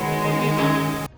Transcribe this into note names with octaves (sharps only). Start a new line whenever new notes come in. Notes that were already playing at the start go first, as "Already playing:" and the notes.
Already playing: D#3 F#3 G#3 B3 F#4 C#5
F#2 F#3 C#4 G#4 D#5